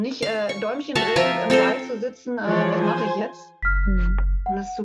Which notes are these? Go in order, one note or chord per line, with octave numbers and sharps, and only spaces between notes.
F5
C#6
F#4 E5 F5 A5
F3 F4 A#4 E5
C4 A4 A#4 C5
E3 F3 G#4 C#5 D5
C5 G#5
F#1 F6 B6
F#5